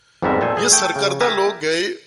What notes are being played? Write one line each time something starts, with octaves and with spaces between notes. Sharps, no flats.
F2 G#2 G3 B3 A#4 E5
A#2 A4 C5 G#5
G#4
A3 G5
C#3
G4 A#4 E5 G#5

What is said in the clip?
یہ سرکردہ لوگ گئے،